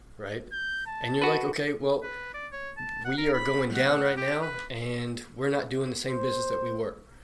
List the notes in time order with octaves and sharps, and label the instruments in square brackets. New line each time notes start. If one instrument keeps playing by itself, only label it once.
[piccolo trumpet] G6
A5
[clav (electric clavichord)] F#4 B4
[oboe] B4
D5
C#5
A5
F#5
A#4
B5
F#5
G4
B4
[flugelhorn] C5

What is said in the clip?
right? And you're like, okay, well, we are going down right now and we're not doing the same business that we were.